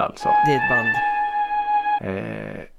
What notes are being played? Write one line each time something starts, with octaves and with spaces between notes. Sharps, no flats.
G#5
A5
G#5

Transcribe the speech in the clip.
alltså. Det är ett band Eh,